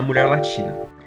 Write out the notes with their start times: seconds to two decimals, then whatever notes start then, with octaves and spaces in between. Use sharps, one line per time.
0.17 F4 G4 A4 D5 F5 G5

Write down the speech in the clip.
mulher latina.